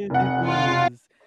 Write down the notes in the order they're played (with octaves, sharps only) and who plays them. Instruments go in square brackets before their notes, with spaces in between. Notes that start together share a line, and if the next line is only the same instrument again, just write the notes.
[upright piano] F1 F#5
[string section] F4